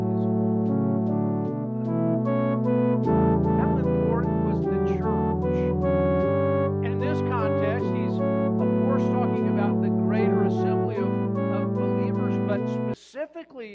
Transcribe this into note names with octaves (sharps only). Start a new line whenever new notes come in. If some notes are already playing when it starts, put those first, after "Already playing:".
Already playing: A2 F#3 A3
C#3 C#4
D3 D4
B2 A3
E3 E4
C#4 C#5
B3 B4
E2 C#3 E3 G3 A3 A4
A3 A4
B3 B4
A3 A4
E2 D3 F#3 G3 G4
A3 A4
B3 B4
C#4 C#5
G2 D3 G3
B3 B4
C#4 C#5
A2 F#3 A3 B3 B4
C#4 C#5
B3 B4
A2 F#3 A3
G3 G4
F#3 F#4
A2 G3 B3 B4
C#4 C#5
B3 B4
B3 B4
B2 A3